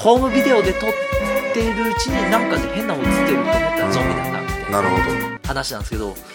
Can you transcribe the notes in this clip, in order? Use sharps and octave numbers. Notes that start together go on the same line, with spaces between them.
E3 G#3 C4 C#5
C#5
E3 G#3 C4
A#4
E3 G3 C4 E4
C#4
E3 G3 A#3 C#4
E4
C3 F3 C4 G4
A#2 G#3 C4 A#4